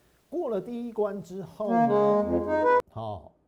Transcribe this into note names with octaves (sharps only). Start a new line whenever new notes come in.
A#3
G#3
F2
D#4
B4